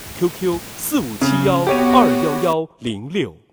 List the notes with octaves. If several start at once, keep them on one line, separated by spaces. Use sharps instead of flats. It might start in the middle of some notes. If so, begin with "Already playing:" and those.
C#3
B3 F#4 G4 C#5 D#7